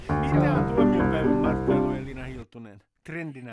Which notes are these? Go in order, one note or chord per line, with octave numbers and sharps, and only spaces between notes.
D2
D3 F3
C2
B2 G3 D4
C2
B2 G3 D4
C2
C3 G3 D4 F4